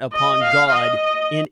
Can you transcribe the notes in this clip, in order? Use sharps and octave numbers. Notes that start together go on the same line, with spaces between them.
D#5
F5
D#5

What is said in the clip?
upon God in